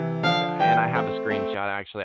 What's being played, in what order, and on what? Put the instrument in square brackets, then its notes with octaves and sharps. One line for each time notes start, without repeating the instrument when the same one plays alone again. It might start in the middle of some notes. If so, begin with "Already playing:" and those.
Already playing: [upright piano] C3 E3
[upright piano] D3 F3 [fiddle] F5
[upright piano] E3 G3 [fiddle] G5
[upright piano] A3 C4
A3 C4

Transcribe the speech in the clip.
and I have a screenshot actually.